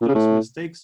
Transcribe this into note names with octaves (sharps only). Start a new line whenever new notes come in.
A#2
C#3
A2